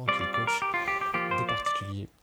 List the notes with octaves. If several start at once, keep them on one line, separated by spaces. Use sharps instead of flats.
G3 C4 F4 D5
D5
D5
A#4
G4
F4
G4
G4
F3 A#3 F4 G4
C5
D5
D5